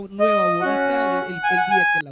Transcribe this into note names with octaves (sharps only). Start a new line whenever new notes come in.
D#5
C#4 F#4 F#5
G#5
F#5
G#5